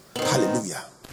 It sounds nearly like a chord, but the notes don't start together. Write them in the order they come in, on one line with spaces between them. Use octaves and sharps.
B3 D#3 C4 D#4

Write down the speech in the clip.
Hallelujah.